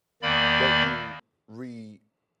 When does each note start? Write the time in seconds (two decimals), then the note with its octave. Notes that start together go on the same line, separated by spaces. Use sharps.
0.22 E2 D#3 A#3 D5 B5